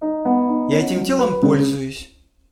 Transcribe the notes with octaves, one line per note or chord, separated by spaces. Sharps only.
D#4
B3
D#4
C#4
F#3
B4
C#3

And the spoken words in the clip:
Я этим телом пользуюсь.